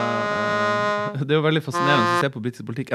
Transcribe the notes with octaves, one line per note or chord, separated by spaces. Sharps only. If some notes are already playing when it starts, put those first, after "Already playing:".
Already playing: G#3
F3